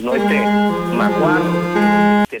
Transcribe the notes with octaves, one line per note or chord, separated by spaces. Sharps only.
A#3
G#3
G#3
F3
G#3
F3
D#3
F3
G#3